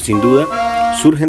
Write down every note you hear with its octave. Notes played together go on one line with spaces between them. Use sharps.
D4 G4 C5 C#6
A#3 F5